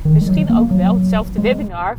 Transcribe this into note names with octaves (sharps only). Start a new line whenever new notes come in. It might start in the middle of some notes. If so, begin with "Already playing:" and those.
D#3
G#3
F#3
A#3
F#3
G#3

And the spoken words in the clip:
Misschien ook wel hetzelfde webinar,